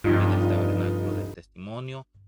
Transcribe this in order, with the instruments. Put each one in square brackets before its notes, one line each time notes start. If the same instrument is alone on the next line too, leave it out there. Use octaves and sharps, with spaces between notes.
[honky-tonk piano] F1 D#4 F4 [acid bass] G2